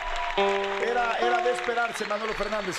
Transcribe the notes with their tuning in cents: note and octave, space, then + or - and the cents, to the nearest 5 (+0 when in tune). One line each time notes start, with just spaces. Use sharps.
G3 +15
F#4 -45